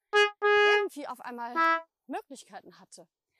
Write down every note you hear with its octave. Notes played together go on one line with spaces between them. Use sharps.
G#4
G#4
E4